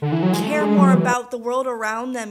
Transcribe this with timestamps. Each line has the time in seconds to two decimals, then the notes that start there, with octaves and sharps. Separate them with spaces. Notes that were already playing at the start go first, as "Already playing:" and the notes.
0.02 D3
0.12 E3
0.23 F#3
0.33 G#3
0.43 A3
0.61 G#3
0.77 F#3
0.94 E3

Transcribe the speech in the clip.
care more about the world around them.